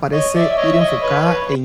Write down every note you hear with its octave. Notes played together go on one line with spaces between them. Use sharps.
C#5 D#5
D5 E5
E5
C#5 D#5
E5
C#5 D#5
B4 C#5
B4 C#5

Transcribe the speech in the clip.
parece ir enfocada en